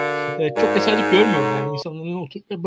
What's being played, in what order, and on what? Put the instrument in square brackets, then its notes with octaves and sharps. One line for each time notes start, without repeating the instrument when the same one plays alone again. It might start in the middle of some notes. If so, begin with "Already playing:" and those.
Already playing: [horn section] D3 [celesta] F#4 A#4 D5 F5
[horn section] G#2 [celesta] F#4 A#4 D5 F5
[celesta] A4 C#5 F#5 A#5 C#6